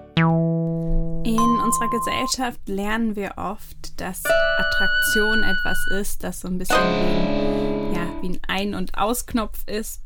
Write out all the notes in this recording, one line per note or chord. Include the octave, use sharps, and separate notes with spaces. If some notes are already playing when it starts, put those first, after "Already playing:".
E3
C6
D5 E5 F#6
C#3 G#3 D4 E4 C5 D#5 F#5